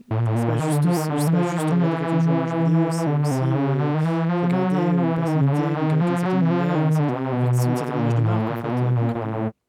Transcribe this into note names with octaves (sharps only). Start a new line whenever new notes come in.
A2
A#2
A2
A#2
D#3
D3
F3
D#3
D3
E3
F3
D#3
F3
E3
D3
C3
C#3
D3
D#3
E3
F3
F#3
F3
E3
D#3
C#3
D3
D#3
F3
F#3
E3
F3
D#3
D3
B2
C3
B2
A#2
A2
A#2
A#2
B2
A#2
A#2
A2